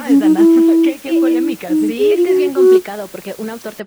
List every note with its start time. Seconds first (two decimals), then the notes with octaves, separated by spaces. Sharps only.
0.08 C#4
0.22 D#4
0.37 E4
1.10 E4
1.69 D#4
1.98 G#4
2.16 F4
2.27 F#4
2.56 F#4